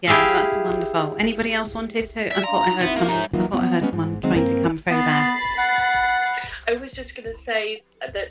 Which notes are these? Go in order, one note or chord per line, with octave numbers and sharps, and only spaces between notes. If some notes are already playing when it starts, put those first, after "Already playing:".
E4 G4 G#4 E5 F5
D5 E5
D4 F5 A#5 C6
D#4 E4 F#4
B3 C4 E4 E5
A#3 G4 A#4
G#3 D#4 C#5 E5
E3 F#3 A#3 D#4 F4
F#3 B3
G3 G#3 B3 C#4
G#2
D#3 F#3 G#3 C4
G2 A#3 C4 A#4
B3 B5 A6 C7
F#5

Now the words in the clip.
yeah, that's wonderful. Anybody else wanted to? I thought I heard some. I thought I heard someone trying to come through there. I was just going to say that,